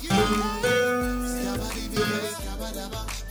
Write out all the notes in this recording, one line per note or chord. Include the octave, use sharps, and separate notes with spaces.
G3
G#3
B3
G#3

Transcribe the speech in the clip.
you. Scabadibio, scabadaba.